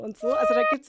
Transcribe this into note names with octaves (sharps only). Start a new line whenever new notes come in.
D#5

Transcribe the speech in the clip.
und so. Also da gibt's